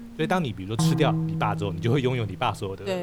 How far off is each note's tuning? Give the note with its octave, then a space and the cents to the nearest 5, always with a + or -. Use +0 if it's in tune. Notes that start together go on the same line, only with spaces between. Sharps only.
E3 -45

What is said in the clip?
所以当你比如说吃掉你爸之后，你就会拥有你爸所有的